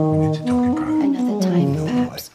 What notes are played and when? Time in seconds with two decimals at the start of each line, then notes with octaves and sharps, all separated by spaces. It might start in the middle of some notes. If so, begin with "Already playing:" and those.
Already playing: D#3
0.44 B3
0.73 D#4
0.86 D#4
1.02 C#4
1.17 B3
1.30 G#3
1.40 F#3
1.50 F3
1.60 C#3
1.75 D#3
1.88 B3